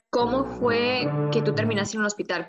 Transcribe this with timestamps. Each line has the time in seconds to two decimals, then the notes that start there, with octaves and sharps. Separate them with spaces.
0.21 B1
0.60 G#2
1.01 D3
1.54 A2